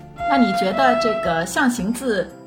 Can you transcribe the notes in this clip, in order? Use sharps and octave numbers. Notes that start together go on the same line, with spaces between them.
F5
E5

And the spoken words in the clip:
那你觉得这个象形字